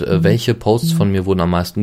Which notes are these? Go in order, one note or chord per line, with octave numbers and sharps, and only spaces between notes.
E3
E3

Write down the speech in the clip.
äh, welche Posts von mir wurden am meisten